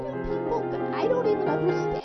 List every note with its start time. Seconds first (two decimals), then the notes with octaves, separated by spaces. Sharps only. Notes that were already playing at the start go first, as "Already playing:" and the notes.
Already playing: C3
0.13 F3 G#4 C5
0.30 F4 G#4
0.34 D#4
0.46 D#4 G4
0.57 C3
0.62 F4
0.75 G4
0.80 C4 F4 G#4
1.02 F3 D#4 G4
1.24 D#4 F4 G#4
1.46 D#3 G4 A#4
1.68 D#4 F4 G#4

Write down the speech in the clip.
do people I don't even understand.